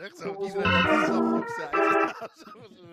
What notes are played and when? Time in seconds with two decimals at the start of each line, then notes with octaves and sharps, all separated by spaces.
0.25 G3
0.65 F#2 C5 A#5 E6 F#6
0.84 D#4 F#4 A#4 D5 D#5 F5
1.08 G3 A#3 E4
1.41 A#4
1.73 E4 G4 G#4 D5 E5